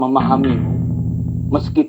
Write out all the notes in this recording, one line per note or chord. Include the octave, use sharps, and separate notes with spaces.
A1 F3 A#3
A#1 E2 G#2 C3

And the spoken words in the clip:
memahamimu. Meski